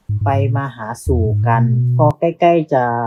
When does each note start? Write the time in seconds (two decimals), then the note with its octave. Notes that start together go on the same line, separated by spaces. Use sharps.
0.09 G#2
0.21 G#2
0.34 G#2
0.45 A#2
1.07 E2
1.19 F#2
1.25 A#2
1.31 G#2
1.43 A#2
1.55 B2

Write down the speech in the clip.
ไปมาหาสู่กันพอใกล้ๆจะ